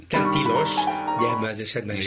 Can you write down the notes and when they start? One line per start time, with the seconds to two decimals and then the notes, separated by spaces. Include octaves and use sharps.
0.14 G2 D#3 G3 B5
0.25 C#6
0.35 B5
0.46 B5
0.55 A#5
0.77 G#5
0.87 G5
1.07 A#5
1.19 C#6
1.29 B5